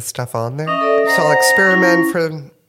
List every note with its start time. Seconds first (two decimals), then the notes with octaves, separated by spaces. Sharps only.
0.68 C#4 D#5 E5
0.81 A4 D5 E5
1.07 C5 F#5 A#5
1.67 C#4 E4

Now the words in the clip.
stuff on there? So I'll experiment for